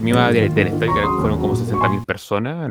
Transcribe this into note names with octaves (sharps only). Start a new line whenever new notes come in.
A#2 G#3 C#4
G#2
D#3 A#3 F4
G#2
D#3 A#3 F4
D#2 A#5 C#6
C#3 F#3 C6 D#6
D#2
C#3 F#3
A#2
F#3 A#3
C#6
A#2 G#5 C6